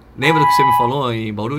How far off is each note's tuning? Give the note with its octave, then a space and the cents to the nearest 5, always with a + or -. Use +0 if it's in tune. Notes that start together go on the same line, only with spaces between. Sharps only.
G#5 +0 B5 +0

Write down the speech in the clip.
lembra do que você me falou em Bauru?